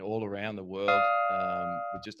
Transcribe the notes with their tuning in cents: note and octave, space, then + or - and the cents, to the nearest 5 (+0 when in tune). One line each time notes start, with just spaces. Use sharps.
D5 +0 F5 -5 D#6 +15